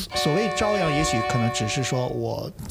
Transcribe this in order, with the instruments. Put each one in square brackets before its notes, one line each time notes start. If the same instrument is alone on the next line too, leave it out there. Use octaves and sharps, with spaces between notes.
[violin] F#4 D5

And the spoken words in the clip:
所谓朝阳，也许可能只是说我